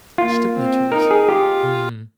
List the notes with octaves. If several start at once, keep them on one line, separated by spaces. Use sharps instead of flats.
A#3 F4
C4
D#4 A#4
G#4
F4 G4